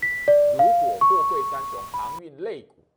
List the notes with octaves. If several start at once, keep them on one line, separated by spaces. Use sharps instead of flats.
B6
D5
F5
C#6
B5